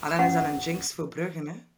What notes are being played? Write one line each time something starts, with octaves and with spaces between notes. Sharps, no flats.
C#4 F#5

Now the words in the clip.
Ah, dan is dat een jinx voor Bruggen, hè.